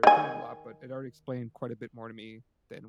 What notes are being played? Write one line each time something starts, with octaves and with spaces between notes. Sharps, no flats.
D#3 G#5